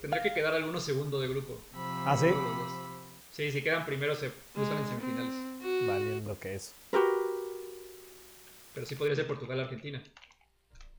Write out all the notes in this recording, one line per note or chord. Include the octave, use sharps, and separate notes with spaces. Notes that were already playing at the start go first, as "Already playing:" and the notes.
F5
C3 F3 G4 B5 E6
G#3
C4
F#4
F#4 G4 A#4 B4